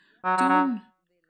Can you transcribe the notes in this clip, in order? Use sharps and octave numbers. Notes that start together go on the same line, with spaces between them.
F#3
F#3
F#3